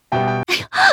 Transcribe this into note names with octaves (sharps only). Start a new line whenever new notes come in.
B2 G3 B3 E5 G5
G5